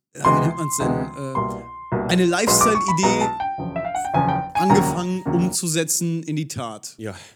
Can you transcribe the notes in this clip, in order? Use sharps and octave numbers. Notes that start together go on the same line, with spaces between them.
D2 C3 E3 G#3 B3 C6
D2 C3 E3 G#3 B3
C2 B2 G3 A#3 C6
C2 B2 G3 A#3
B1 B2 G#3 B3 C6
D6
C#6
B5
B1 B2 G#3 B3 A#5
A5
G5
F#1 E2 C#3 F3
E5
F5
F#5
G5
F#1 E2 C#3 F3 G#5
G5
G#5
F1 D#2 C#3 F#3 A#3 A#5
F1 D#2 C#3 F#3 A#3